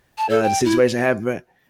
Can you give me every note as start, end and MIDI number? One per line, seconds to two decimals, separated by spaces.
0.18 0.29 81
0.29 0.40 69
0.43 0.59 79
0.65 0.76 64